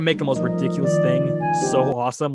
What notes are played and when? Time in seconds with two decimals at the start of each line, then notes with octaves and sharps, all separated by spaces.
0.12 G3 A3 D#4
0.36 F3 A#4 D#5
0.83 D#3 F4 D5
1.41 C#3 G#5
1.61 B3 D#4 G4 C5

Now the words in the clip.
make the most ridiculous thing so awesome.